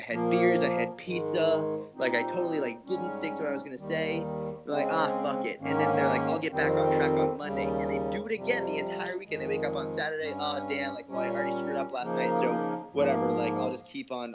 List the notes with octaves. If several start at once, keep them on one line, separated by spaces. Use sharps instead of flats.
A#2 F3 A#3
G#2 D#3 G#3
A#2 G3 C4 D#4
G#2 G3 C#4
D#2 D#3 G3
C#3 G#3 C4
G#2 D#3 A#3 C#4
F2 D#3 G3 C4
D#2 C#3 G3
F2 C3 G3
F2 D#3 G#3
G2 G3 C#4
A#2 G3 C#4
C#3 F3 A#3 D#4
G#2 F3 A#3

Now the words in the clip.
had beers, I had pizza, like I totally like didn't stick to what I was gonna say. They're like, ah, fuck it. And then they're like, I'll get back on track on Monday. And they do it again the entire weekend. They wake up on Saturday, oh damn, like well I already screwed up last night, so whatever, like I'll just keep on